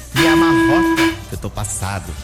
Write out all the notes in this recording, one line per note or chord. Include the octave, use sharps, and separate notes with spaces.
E4
E4